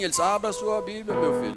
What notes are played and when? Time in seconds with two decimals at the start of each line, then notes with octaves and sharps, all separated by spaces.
0.15 C6
0.47 B4
1.09 E1 B3 B4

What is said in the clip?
Ele disse, abra a sua Bíblia, meu filho.